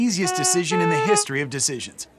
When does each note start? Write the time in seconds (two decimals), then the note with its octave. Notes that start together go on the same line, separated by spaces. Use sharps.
0.24 F#4
0.71 A4
1.08 G#4